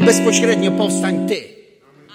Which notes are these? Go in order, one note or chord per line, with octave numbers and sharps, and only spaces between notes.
F#3 C#4 E4